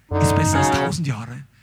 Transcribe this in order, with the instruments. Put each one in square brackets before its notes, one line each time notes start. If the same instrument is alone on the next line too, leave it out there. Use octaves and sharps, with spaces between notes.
[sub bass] F#2 [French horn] D3 [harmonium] D#4
[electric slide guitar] C#3 G#4 [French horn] F#3